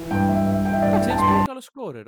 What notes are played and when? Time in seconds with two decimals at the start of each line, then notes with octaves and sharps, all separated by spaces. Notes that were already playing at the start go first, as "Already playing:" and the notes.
Already playing: E3
0.11 G2 G5
0.29 G3 E5
0.47 G2 E5
0.65 E3 G5
0.73 E5
0.82 G2 D5
0.92 E5
1.00 G3 G5
1.10 A5
1.18 G2 C6
1.28 A5